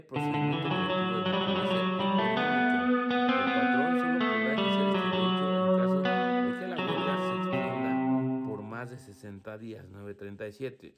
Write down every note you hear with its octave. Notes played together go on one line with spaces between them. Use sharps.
D3
D3
E3
E3
F#3
F#3
F#3
G3
F#3
G3
F#3
G3
F#3
G3
A3
B3
B3
C4
B3
A3
G3
F#3
F#3
B3
F#3
E3
F#3
C3